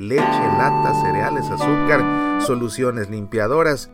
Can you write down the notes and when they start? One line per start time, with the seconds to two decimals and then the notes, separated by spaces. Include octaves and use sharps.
0.18 D2 B2 D3 F3 G4 A5
1.61 B3 D4 D5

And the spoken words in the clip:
leche, latas, cereales, azúcar, soluciones limpiadoras.